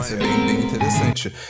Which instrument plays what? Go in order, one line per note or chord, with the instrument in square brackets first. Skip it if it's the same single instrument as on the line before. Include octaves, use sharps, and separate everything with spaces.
[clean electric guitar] G#3 B3 C4 A#4
G#2 G#5
G#2 B2 D3 D#3 E4 G#4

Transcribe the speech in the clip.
Isso é bem, bem interessante.